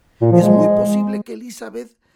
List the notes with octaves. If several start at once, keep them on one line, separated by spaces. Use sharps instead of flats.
A#2
F3
G#3